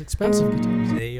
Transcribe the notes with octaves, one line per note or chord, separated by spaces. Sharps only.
A#2 F#3 G#3 A#3 D#4